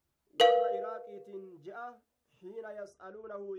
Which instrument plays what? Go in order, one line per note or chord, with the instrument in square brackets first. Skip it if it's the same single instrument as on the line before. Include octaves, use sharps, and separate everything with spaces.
[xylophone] A#4 B4 F5